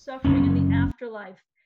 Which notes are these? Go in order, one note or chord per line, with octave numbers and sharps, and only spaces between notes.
F#1 E2 C#4